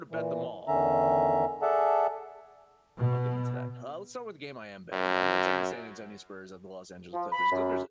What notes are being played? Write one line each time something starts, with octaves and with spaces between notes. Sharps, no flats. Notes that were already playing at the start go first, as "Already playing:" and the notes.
A#2 E3
E2 D3 D#3 C#4 E5 A#5
G#4 A4 D5 E5 F#5 A5
B2
F#2
F3
B5
F#2